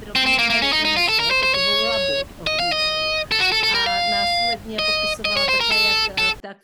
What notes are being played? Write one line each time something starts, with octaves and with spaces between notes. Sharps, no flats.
C4
C4
A#3
A#3
C#4
D#4
D#4
F4
A4
A#4
C5
C5
C#5
D#5
F5
D#5
A4
F#4
A4
A4
A#4
F5
D#5
D#5
C#5
C5
A#4
A4
A4